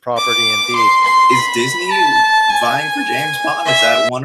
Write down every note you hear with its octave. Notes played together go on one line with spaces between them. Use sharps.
D6
C6
C6
B5
A5
G#5
E5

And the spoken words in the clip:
property indeed. Is Disney vying for James Bond? Is that one